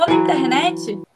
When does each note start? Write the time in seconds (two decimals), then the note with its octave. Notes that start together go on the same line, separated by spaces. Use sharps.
0.08 E3 F#3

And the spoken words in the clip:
na internet,